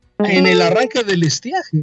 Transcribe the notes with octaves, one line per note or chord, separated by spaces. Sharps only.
G#3
F3
C#4
A4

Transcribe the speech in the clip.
en el arranque del estiaje.